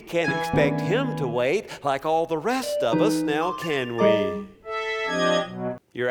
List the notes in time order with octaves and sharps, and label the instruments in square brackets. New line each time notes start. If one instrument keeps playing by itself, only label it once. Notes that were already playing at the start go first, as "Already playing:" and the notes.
[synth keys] E3 G#5
[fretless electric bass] D#3 A3 B3 [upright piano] C#4 D4 B4
[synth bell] D5
E3 D#4 B4 A#5
C6 D6
A6 F7
G3 G#4 D#5 A#5 D6 A6
[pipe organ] A4 E5
F3 C4 D4 G4 D#5 G#6
B2 F#3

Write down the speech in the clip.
can't expect him to wait like all the rest of us now, can we? You're